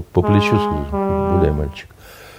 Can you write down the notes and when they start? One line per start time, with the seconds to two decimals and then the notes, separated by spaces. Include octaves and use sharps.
0.23 G#3
0.93 G3